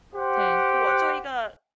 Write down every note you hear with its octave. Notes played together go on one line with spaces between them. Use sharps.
G4 C5 F#5